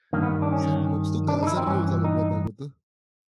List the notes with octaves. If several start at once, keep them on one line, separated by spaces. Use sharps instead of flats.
G2 D#3 A#3
B3
D4
C#4
D4
D#4
E4
C4
G2 E3 C#4
D#4